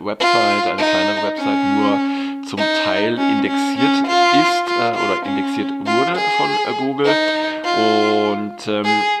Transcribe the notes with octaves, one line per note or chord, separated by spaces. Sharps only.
F4
D#4
C#4
D#4
C#4
C#4
C#4
F4
F4
F4
C#4
F4
G#4
D#4
F4
G#4